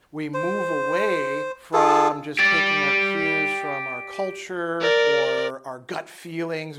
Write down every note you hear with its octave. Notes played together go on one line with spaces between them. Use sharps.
C5
F4 G#4 A4
G4 D5
A#4 D5